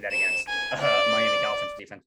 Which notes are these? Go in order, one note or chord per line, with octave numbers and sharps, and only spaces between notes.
E7
G#5
D5